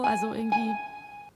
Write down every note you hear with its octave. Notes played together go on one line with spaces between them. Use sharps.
G#5
G#5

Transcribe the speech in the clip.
Also irgendwie,